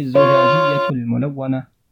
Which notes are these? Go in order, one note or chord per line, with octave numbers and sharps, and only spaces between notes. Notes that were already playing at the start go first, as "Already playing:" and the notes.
F4 C#5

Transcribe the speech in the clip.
الزجاجية الملونة